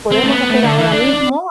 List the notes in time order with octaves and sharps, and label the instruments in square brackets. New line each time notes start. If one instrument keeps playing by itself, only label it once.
[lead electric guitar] C4
A3
B3
A3
D3
E3
D4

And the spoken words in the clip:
podemos hacer ahora mismo